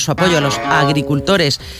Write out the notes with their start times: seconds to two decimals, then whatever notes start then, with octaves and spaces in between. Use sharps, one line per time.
0.18 E3
0.29 B3
0.41 G#2
0.52 A2
0.64 C#3